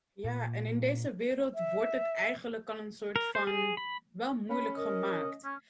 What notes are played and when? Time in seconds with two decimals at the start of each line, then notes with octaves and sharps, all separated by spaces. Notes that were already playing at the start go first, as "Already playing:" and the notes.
0.24 A#2
1.55 E5
3.16 A#4
3.35 C5
3.47 G#4
3.77 B5
4.50 C#4 B5
4.77 A#4 D#5
5.44 C#4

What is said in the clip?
Ja, en in deze wereld wordt het eigenlijk al een soort van wel moeilijk gemaakt.